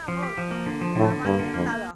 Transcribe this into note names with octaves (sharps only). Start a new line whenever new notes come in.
F3
G4
F3
A#3
D3
F3
A2 D3
D3
G2 A#3
D3
F2 A#3
A#3